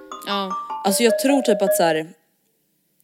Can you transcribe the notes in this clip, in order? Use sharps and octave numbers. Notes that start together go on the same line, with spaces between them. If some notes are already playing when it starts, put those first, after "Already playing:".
Already playing: D#4 G4 C5
C6 D#6
A#5 D6
A#5 D6
A5 C6
D5
D#5
D5 F#5
D#5
D#5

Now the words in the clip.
ja. Alltså jag tror typ att så här.